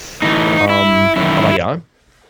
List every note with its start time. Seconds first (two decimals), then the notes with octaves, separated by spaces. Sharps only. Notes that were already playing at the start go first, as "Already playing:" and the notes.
0.22 A2 E3 D#4
0.69 E4
1.16 F#2 D#3 E4